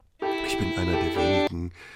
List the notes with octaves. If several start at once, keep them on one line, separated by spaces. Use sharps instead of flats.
E4 G4 A4
G4
G4 A4
D4 G4 A4